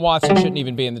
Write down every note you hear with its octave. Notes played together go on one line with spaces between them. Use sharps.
D3
G3
F#3